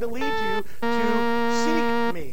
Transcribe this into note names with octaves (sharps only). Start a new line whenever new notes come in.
A4
A#3